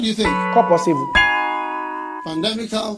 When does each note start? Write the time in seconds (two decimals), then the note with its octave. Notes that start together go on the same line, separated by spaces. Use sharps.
0.25 F#3 A4 B4 C#5 B5 B6
1.15 C4 D#4 F#4 G#5 G#6 C7 F7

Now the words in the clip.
do you think? Qu'en pensez-vous? Pandemical